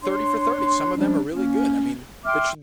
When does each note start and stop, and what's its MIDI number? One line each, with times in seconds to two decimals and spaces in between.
0.03 0.92 62
0.03 0.92 73
0.03 0.92 84
0.95 1.19 53
0.95 1.19 55
0.95 1.19 56
0.95 1.19 61
0.95 1.19 62
1.32 1.89 58
1.32 1.89 61
2.26 2.49 76
2.26 2.49 79
2.26 2.49 84
2.26 2.49 86
2.26 2.49 89